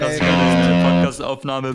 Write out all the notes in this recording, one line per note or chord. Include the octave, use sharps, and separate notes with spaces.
F2